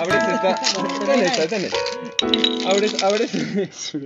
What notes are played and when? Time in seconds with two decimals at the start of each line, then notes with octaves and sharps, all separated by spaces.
0.10 E4 A5
0.75 C#4 B5 C6
1.07 C5 F5 C#6
1.72 A#4 B4 C#5
2.22 A3 B3 E4 F#4